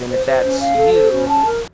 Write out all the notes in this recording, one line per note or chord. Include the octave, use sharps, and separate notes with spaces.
C5
C5
C#4
F5
A4
C5
C#4
A5
A#4